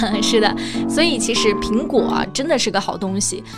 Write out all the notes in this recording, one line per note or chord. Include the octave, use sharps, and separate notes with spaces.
A#3 C#4 E4 C#6
A#3 C#4 E4
A#3 D#4 G4 C6
A#3 D#4 G4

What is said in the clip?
是的，所以其实苹果啊，真的是个好东西。